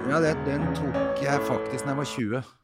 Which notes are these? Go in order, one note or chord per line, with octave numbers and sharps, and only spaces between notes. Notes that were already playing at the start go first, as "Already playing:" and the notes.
Already playing: A1 A2 F#3 B3
E1
E2 C#3
A1 C#4
A2 A3